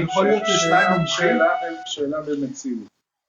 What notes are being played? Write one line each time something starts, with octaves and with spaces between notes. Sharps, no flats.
F#5
F#5
E5
F#5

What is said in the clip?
יכול להיות ששניים ב- שאלה במציאות.